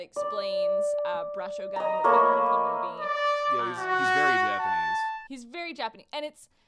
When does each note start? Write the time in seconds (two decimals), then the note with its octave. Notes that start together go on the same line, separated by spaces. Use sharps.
0.16 D5
1.76 D#5 A#5
2.04 A3 A#3 C#5 B5
3.00 D5
3.78 F#4
4.60 A5